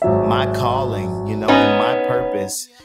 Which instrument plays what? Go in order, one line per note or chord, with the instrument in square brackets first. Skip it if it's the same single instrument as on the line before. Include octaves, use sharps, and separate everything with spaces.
[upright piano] G#1 F#3 E5
[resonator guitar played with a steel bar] B3 C#4 D#4